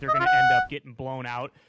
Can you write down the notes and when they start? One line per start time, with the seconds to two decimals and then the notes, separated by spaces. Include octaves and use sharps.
0.08 D#5
0.14 E5
0.20 F4
0.26 F#5